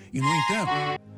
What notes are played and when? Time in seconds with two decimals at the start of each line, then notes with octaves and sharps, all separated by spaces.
0.24 G#5 A#5 C6
0.66 D3 F#4